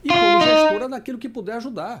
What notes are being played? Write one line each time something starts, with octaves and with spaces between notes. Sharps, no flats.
F4
D#4